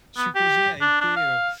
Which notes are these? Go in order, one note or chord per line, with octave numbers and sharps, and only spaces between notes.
B3
G4
D4
D4
F5